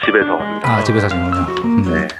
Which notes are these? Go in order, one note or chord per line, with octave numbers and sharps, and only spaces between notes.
D5
D4
G#3
B4
G4
F5
E6
F#4
A#3
F#3